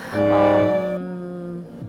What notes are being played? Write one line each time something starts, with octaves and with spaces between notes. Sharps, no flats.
G#2 D5